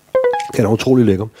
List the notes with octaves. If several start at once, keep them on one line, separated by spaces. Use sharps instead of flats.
C5
B4
G#5